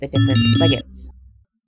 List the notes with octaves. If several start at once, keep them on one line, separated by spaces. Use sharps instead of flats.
A2 C#4
A2
A#3
A2
C#4
A2